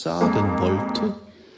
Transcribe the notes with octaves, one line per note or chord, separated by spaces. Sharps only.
F2 G#2 A#3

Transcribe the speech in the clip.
sagen wollte,